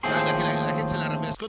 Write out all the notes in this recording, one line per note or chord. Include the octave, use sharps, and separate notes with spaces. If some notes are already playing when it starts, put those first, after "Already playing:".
D#2 A2 F3 C4 G#4 C6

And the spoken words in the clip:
La, la, gente se la refrescó.